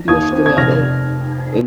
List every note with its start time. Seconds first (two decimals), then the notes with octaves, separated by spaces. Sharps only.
0.08 D#2 D#6 G#6
0.32 C4
0.46 G#6
0.57 F1 F6 A#6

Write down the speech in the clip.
Dios Creador, en